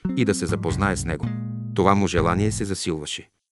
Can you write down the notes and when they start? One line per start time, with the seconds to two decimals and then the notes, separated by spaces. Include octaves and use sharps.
0.05 F#3 C4
0.48 G#2 F3 G3
0.69 C2 F#2 A2 C#3
1.23 A#2 G#3
2.17 E1 G#2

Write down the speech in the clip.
и да се запознае с него. Това му желание се засилваше.